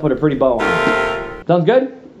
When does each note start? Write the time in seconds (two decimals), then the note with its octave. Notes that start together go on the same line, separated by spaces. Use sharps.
0.60 D#2 C3 A3 F4 A#4